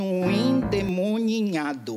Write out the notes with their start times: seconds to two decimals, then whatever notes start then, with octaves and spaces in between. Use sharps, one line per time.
0.22 A#2 F3
0.62 A1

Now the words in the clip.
um endemoniado